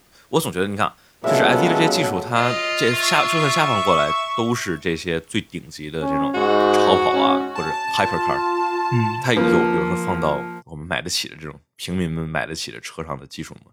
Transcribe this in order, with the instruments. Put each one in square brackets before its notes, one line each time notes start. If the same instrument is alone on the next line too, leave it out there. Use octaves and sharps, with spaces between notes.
[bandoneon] A#2 G#3 [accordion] C#3 F#3 [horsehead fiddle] B3 A4 [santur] E5 F5
[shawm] F4 [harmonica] D#5
[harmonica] E5 C#6
[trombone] C#4
[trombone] G#2 [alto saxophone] F#4
[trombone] C#4
[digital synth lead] A5
[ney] F4
[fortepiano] F3 A#3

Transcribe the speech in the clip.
我总觉得，你看，就是 F 一的这些技术，它这下就算下放过来，都是这些最顶级的这种 超跑啊，或者 hypercar。嗯，它有比如说放到我们买得起的这种平民们买得起的车上的技术吗？